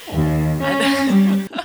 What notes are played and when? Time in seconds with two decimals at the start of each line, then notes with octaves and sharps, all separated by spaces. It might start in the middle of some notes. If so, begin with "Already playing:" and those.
0.13 D#2
0.61 C#4
1.09 G3